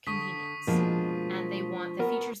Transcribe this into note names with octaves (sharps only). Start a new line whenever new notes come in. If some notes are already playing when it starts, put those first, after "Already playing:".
D3 C#6 D#6 B6
B2 F3 G#3 A#3 D4
B3 A#4